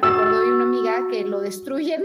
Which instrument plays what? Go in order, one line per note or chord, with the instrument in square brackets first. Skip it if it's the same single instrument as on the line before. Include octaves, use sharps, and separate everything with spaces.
[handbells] F#4 A6 [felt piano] E6